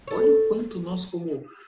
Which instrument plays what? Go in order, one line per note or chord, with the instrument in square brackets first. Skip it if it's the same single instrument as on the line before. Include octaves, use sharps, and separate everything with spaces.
[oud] A4 C#5